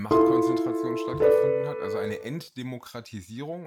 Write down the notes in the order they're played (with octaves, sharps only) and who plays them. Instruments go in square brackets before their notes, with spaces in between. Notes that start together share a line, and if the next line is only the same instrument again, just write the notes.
[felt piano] E4 F4 A4 C6
A4 B4 D5